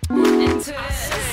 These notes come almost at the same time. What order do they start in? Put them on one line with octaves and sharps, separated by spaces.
B3 D4 F#4 E4 G#4